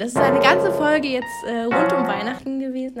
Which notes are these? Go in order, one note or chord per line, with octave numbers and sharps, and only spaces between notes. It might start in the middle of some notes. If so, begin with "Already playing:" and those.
C#2 F#2 F3 A3
A#5
F3 F#3 C#4 F#4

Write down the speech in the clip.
Das ist eine ganze Folge jetzt äh, rund um Weihnachten gewesen.